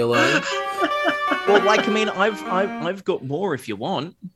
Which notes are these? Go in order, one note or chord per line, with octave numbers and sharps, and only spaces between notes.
C#5
G4
D5
D5
F#4
A#3
G4
D#4
A#3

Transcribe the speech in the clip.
alone? well, like I mean, I've I've I've got more if you want.